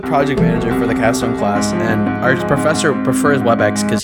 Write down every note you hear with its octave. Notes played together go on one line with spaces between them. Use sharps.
C2
C2
A3
B2
C2
C2
C2
C2
G#3
G#2
F3
G#2
G#2
F3
G#3
G#2
G#2
C4
C4
G#2
G#2
G#2
G#3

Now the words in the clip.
project manager for the capstone class and our professor prefers webex because